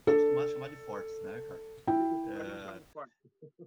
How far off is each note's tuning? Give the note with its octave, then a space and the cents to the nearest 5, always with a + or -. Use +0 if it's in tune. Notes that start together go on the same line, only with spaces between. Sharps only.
D4 +0 A4 +10
E4 +0 G5 +0